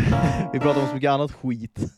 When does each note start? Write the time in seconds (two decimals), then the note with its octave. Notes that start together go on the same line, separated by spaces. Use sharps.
0.11 A#3 C#4 E4
0.61 D4 A#4 E5